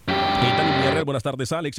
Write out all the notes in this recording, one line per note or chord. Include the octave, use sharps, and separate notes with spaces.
F#2 G4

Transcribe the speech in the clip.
Eh, Dani Villarreal, buenas tardes, Alex.